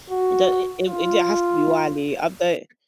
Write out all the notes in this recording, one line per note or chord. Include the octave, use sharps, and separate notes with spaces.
F#4
F4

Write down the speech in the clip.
it don't it, it didn't have to be Wiley. I don't.